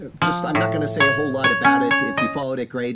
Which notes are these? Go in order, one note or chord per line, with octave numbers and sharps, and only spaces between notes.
F3
A2
C#5
C#5
C#4
C#5
D#5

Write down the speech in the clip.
Just, I'm not going to say a whole lot about it. If you followed it, great.